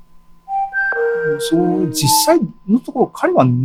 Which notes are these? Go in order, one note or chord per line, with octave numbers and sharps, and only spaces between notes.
G5
G6
A#4
D#4
A5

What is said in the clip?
そう実際のところ彼は